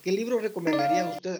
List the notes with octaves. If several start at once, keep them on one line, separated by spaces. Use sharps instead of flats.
D#4
D5
F5